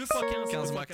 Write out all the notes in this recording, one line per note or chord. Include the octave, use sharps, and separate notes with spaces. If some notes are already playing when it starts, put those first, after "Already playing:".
D#5
A#3 A#4 C#5